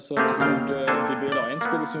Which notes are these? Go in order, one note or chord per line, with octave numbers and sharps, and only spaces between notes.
A3 A#3 C4 G4 G#4
D#2 C#3 F5 G5
A#3 C4 D4 A4 G#5 A5
D5
A#3 B3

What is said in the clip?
som gjorde debut, eller en spelare som